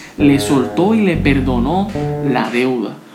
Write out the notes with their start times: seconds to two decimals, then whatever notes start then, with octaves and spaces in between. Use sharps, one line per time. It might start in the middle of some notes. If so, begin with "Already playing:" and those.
0.20 G#2
1.15 F#1
1.95 D3